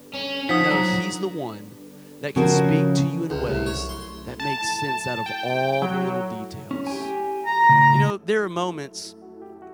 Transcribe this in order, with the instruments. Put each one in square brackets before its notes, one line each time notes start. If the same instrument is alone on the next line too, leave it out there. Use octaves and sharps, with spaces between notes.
[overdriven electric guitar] C#4
[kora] F3 [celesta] D#4 [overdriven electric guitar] F#5 [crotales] D#6 B6
[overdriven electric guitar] F#3 [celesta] A#5
[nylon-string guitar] C#3 F3 C#4 F#4 A#4
[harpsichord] C#2
C2
C#5
C6
[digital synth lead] A5
A5
G5
F#3
[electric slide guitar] C#4
G4 G#5
[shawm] A#5
[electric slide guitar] A2 C#3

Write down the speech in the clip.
No, he's the one that can speak to you in ways that make sense out of all the little details. You know, there are moments